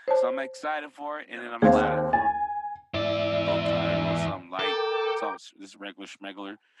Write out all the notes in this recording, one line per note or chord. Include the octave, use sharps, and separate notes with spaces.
C5 C#5 A5
D#2 C4 G#4 F5
G#5 A6
E2 G#2 E4 D5 E5
A4 A#4 G5 D6